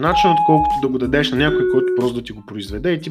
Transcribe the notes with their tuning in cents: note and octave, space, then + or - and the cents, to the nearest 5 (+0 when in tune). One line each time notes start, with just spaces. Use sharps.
G#5 +5
C4 -35
F#4 -15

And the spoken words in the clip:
начин, отколкото да го дадеш на някой, който просто да ти го произведе и ти